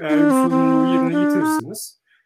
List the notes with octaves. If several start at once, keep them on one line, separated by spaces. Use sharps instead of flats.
D#4
D4
C4
C4
D4
D#4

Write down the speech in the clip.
Eğer bu sorumluluğu yerine getirirsiniz